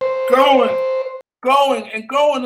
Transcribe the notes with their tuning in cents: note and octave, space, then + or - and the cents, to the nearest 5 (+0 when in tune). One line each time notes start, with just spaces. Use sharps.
C5 +0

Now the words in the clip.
going, going, and going.